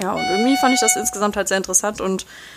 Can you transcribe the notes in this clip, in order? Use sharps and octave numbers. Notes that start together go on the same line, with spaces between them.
F#5
F#5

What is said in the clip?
Ja, und irgendwie fand ich das insgesamt halt sehr interessant und